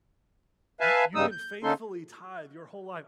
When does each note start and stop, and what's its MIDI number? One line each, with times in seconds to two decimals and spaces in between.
0.81 1.05 71
0.81 1.05 76
0.81 1.05 77
0.81 1.05 80
0.81 1.05 81
1.15 1.26 43
1.15 1.26 49
1.15 1.26 55
1.15 1.26 63
1.15 1.26 87
1.15 1.26 88
1.32 1.55 91
1.63 1.73 50
1.63 1.73 58
1.63 1.73 61
1.63 1.73 63
1.63 1.73 69
1.63 1.73 84